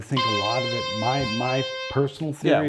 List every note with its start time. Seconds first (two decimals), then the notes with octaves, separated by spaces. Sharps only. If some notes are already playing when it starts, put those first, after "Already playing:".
0.18 C5 C6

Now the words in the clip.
think a lot of it, my, my personal theory